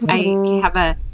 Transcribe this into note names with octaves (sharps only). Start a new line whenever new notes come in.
A#3
D#3
A#3
G#3
G3